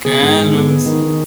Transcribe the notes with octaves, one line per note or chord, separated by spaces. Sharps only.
B3 G#4
G#2
G#2
B3
B3
D#3
D#3